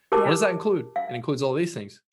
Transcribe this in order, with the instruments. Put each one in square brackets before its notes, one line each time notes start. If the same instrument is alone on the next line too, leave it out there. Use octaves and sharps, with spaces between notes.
[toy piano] G4 A#4 C#5 A5 D6
F5